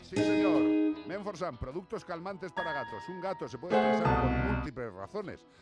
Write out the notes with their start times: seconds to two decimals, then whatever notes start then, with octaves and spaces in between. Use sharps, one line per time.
0.16 D#4 G#4
2.57 A#5 G#6
3.70 A3 G#4 C5 F#5
4.05 C2 B2 A5 D#6